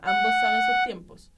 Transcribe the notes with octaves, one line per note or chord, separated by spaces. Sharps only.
F#5